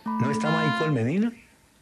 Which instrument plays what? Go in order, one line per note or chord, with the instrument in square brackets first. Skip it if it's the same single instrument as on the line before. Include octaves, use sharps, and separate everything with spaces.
[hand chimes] A3 B5
[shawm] F4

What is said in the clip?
¿No está Michael Medina?